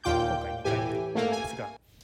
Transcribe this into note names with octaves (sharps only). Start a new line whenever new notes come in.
D#2 A#2 F4 G5 D6 G6
A2 E3 G4 G#5
A3 A#3
G#5